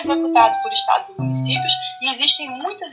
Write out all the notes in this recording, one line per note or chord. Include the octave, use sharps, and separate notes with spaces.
E4
G5
C3
F#5